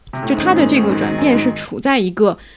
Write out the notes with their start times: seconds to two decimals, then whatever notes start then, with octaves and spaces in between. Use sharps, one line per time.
0.13 C3
0.23 A2
0.32 G#2 D#3 A3 C#4 G#4 C5
0.47 G#2
0.56 F#2
0.61 G#2
0.76 A2
0.83 F#2
0.89 G#2 D#3 G#3 C4 F#4
1.18 F#2
1.33 G#2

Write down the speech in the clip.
就它的这个转变是处在一个